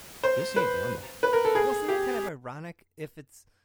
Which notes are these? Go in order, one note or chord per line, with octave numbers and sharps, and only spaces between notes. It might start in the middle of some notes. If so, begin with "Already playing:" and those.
C5
B4
B4
A#4
A4
G#4
G4